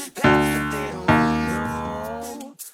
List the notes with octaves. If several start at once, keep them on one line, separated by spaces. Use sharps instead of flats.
D2
D#2